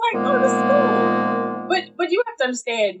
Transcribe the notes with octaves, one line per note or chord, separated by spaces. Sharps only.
A#2 D#3 F3 G#3 A#3 B3